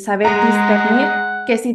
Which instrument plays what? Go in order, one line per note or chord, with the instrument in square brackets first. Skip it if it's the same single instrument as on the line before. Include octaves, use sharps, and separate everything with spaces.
[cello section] G#3 [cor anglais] F#5 [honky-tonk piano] A#5